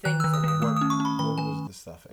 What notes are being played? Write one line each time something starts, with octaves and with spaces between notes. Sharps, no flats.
D#3 F#6
D#3 E6
D#6
D#3 D#6
A3 D#6
C#4 D#6
C#6
C#4
B5
D#3 B5
D#3 G#5